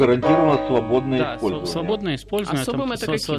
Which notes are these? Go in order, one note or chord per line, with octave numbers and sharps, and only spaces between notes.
D#4 B4 C#5 G5 C#6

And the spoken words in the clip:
гарантировано свободное да, использование. свободное использование. Особым там, это каким?